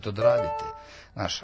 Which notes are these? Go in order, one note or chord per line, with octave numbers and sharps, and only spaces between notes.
D5
E5
A4